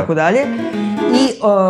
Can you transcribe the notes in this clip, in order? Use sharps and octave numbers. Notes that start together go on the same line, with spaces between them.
A#3 C5
E4 F#4
G#3
D4 E4 F4 G#4
D#4 C#5 D5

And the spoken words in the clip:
tako dalje. I uh,